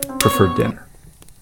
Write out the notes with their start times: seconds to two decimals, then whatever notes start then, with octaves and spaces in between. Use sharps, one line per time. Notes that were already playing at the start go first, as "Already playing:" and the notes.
Already playing: C#4
0.09 C4
0.21 C#5
0.35 B3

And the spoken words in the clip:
preferred dinner?